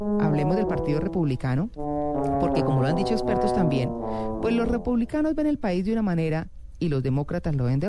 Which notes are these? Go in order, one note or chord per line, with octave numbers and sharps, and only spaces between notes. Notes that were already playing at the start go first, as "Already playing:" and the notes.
Already playing: G#3
F#3
E3
D3
C#3
C3
B2
B2
A#2
A2
F2